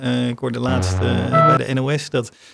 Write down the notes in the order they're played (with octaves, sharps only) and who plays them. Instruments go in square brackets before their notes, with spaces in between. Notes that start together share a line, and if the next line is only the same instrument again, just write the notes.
[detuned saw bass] F#2
[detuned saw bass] D#3 [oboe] E5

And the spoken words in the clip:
Uh, ik hoorde laatst bij de NOS dat